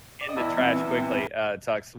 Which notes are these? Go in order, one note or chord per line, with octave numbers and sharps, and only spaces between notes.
D5
D#5
E2 E4 E5
C3 E3
E2
C3 E3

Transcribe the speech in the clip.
in the trash quickly, uh, Tux.